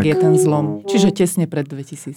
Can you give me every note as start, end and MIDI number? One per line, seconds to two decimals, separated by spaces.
0.12 0.43 66
0.50 0.73 44
0.85 1.07 55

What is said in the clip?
nejak je ten zlom. Čiže tesne pred 2000.